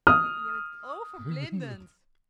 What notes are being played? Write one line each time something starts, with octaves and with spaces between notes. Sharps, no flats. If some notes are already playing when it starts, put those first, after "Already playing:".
D#6 F6